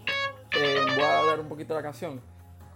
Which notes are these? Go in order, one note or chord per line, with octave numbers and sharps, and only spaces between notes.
C#5
D5
D5
D#5
D5
C#5